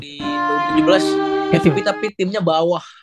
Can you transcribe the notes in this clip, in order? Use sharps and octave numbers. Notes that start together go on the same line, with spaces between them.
D4 F4
D#4
G4
G#4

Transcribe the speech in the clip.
di 2017 Betul. MVP tapi timnya bawah